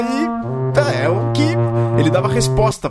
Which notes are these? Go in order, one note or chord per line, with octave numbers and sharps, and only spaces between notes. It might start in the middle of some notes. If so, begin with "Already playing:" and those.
Already playing: A#3
A#2
C3
C3
A#2
C3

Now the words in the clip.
e. É, é o que. Ele dava a resposta